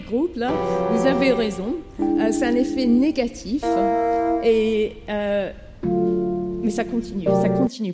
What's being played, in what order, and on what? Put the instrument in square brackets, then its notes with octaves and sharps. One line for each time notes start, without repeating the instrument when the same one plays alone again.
[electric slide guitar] F2 [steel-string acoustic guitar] C#3 G3 B4 [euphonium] F#3 [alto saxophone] G4
[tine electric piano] G#3 D4 E4 G#4 G5
[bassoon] A#3 [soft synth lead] E4
[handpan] D3 F#3 A3 F4
C3 F#3 A3 G4 A#4 D5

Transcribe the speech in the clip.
groupe, là, vous avez raison, euh, c'est un effet négatif. Et. Mais ça continue, ça continue.